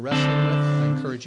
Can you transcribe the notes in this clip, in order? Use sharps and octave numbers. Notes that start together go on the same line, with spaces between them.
D3 C4 D4 A4